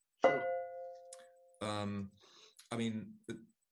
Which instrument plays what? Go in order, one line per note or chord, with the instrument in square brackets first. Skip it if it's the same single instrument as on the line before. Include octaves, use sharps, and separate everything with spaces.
[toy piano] C5 F5